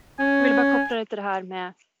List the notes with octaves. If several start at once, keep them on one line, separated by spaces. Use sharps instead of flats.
C#4 G#5